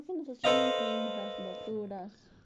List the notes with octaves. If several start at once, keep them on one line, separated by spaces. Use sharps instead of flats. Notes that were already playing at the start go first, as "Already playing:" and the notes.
A4 B4 C5 D#5 F5 A#5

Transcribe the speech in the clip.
que nosotros ya no incluimos las verduras,